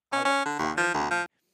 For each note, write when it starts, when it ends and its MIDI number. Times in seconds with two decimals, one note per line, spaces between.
0.13 0.23 61
0.25 0.44 61
0.46 0.56 50
0.59 0.72 39
0.78 0.94 53
0.94 1.08 38
1.11 1.22 53